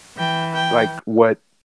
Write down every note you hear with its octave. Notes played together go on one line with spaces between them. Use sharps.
E3 G5
G5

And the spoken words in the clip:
like what